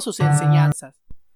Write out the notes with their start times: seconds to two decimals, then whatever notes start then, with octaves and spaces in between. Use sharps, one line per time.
0.20 D3